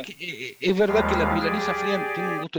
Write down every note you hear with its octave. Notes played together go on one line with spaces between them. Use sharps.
D#2 F3 G3 G#3 F5
G4 G#4 D5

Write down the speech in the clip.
es, que, eh, es verdad que la milanesa fría tiene un gusto